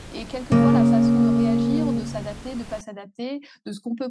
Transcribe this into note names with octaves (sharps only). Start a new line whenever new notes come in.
C#3 A#3